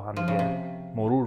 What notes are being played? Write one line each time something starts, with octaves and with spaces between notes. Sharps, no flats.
F3
C#3
C3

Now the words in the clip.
هم دیگه مرور